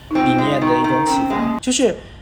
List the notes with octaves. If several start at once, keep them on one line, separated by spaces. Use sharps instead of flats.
D#4
C4 F4
G#3
D#3
D#3
C4 C#4
G#3
A#3